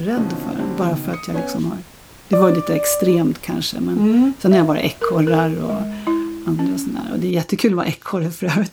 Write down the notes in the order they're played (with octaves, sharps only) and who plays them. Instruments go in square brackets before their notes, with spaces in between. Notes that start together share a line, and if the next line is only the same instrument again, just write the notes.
[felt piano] B2 D3 D#3 F3 C4 C#4
A#2 D3 G3 C4 C#4
B2 D#3
D#6 C#7
B3 C#4 C#5 G#5
[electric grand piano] D5
[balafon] E5
A#4
A#4
G#3
E4
C#4